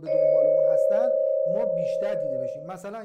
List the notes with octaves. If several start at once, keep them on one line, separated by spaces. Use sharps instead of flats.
C5 C#5 D#5